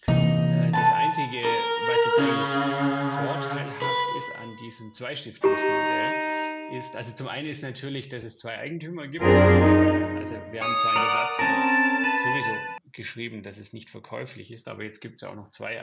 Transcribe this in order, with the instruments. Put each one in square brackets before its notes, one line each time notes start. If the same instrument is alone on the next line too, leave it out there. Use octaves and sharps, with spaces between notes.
[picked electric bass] C3 E3 A#3 [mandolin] D#4
[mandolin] A4 B4 A5
[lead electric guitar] A#4
C#3
B4
[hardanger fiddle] D#4 [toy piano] G4 A#5
[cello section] F#2 C4 D4 F4 G#4 A#4
D#4
[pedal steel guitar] C#5 [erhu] D#6
[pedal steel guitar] A#4 D5 F#5
[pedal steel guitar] C4 C#4 A#4 [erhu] A5
[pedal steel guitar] B4